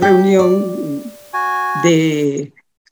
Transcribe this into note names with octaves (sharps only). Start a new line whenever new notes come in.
G4
D5
F#4 G#5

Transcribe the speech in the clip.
reunión de